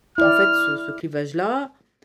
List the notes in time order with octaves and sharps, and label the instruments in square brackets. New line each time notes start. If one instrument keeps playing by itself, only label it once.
[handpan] E4 D5 [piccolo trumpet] F6